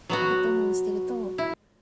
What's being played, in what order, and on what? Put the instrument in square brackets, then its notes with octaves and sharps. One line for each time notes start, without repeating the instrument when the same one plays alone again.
[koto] F#3 B3 F#4
E4